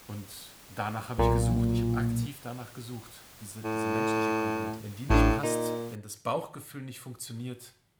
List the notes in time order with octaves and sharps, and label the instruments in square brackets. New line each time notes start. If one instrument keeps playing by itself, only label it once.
[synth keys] B1 A#2
[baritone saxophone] A2
[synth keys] A1 D4 [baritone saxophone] A2
[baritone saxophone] A#2 [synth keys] D#4